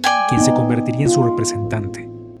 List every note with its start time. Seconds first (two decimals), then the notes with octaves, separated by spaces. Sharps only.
0.04 D5 G5 G#5
0.37 B3 D#4
1.06 F4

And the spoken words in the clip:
quien se convertiría en su representante.